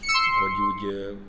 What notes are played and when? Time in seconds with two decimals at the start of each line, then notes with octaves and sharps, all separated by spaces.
0.03 C#7
0.09 E6
0.14 C6